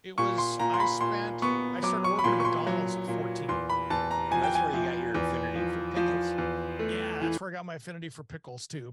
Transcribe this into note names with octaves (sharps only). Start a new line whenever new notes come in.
A#2 C#6
C6
A#2 A#5
C6
B5
A#2 C6
B3 C#6
F#3 D6
C#6
B5
A#2 C6
C#6
C6
F#3
A#2
E2 C6
B5
E2 A5
A#5
F3 G#5
G5
G#5
F3
E2
F3
F3
E2
A3
E3